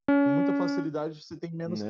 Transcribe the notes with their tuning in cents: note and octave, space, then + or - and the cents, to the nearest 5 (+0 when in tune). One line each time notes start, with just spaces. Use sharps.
C#4 +30